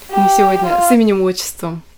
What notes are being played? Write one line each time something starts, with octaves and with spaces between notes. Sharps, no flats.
G4
F4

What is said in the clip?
Мы сегодня с именем и отчеством.